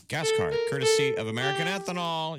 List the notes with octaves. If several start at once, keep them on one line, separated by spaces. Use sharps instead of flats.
A4
A#4
A4
G4